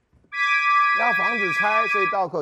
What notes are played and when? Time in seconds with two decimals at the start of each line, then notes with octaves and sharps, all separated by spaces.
0.32 D6 G#6 B6 D#7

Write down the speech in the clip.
要防止拆，所以倒扣。